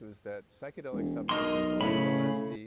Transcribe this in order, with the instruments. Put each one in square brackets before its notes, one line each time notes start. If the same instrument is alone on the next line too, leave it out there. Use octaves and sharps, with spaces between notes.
[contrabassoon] E1
[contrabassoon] B1 [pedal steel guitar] A#4 D#5 C6
[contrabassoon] A2 [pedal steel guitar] C#3 B5